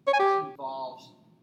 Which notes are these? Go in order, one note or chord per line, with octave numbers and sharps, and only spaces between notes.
C#5
G#5
G4